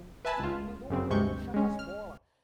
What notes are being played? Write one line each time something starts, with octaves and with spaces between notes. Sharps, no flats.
B4 E5 G#5 A5 B5
C#2 F4
F#2 C#3 C4
D2 G2 C3 G#3 C#6 G6
G#3 C#4
F6